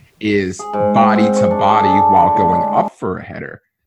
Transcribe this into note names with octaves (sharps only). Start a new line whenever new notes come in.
G#4
G#2
F#5
C4
C#6
D4
G#4
A4
D3
A2
G#3